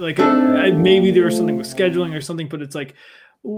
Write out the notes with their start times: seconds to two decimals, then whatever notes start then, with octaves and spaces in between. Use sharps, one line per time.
0.19 A3 C4 D4 D#4 A4
0.68 G3 A#3
1.18 F3 A3
1.67 C3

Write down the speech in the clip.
Like maybe there was something with scheduling or something, but it's like